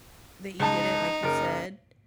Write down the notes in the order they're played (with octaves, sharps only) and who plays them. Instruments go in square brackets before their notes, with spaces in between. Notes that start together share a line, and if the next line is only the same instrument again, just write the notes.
[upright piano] C#2 A5 [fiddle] D#4
[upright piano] F#1 A#4